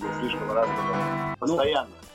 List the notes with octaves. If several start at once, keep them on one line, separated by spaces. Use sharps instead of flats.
D#3 G#3 B3 A#5
D#3 G#3 B3
D3 G3 B3 E4 B5
C#6
D3 G3 B3 E4 C#6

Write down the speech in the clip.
мы слишком разные постоянно.